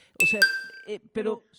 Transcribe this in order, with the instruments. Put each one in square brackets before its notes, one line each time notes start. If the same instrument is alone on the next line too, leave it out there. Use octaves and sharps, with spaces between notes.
[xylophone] E7
G6